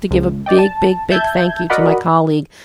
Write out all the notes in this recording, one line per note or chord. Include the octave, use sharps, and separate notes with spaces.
C#2
D5 D#5 G5
A5
E5 A5 G6 G#6
F#4 A#4 D5 D#5 F#5 B5